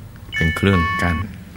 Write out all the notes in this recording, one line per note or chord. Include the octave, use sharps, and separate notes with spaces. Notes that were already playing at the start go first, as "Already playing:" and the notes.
A6 C#7 F#7
C#6